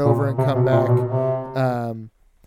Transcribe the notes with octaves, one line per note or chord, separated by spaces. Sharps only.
A#2
C3
B2
A#2
B2
C3